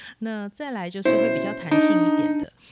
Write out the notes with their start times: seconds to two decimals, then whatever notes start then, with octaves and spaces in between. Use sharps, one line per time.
1.05 B2 C#4 E4 C5
1.71 D4 D#4